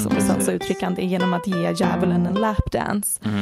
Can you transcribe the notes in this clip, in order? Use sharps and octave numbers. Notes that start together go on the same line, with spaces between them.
G3 C4
G4
B4
D5
F2 A#2 F3
C5